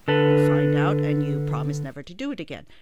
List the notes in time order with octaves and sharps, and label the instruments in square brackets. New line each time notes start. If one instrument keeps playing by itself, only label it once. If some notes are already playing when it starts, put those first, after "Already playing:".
[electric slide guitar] D3 A4 B4